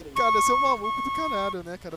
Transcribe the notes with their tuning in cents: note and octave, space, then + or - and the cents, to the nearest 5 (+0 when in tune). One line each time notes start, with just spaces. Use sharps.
C#6 -15
C#6 -25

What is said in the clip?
Cara, você é um maluco do caralho, né, cara?